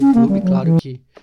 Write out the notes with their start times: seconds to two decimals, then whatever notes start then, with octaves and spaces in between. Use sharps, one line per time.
0.01 C#4
0.14 A#3
0.29 G3
0.43 F#3
0.63 E3